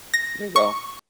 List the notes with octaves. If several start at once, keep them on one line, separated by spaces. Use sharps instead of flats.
A#6
C#6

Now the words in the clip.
Legal.